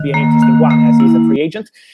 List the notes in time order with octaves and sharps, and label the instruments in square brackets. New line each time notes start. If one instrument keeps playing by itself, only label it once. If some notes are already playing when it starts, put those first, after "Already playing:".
Already playing: [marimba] D#3
A#3
D#3
A#3
E4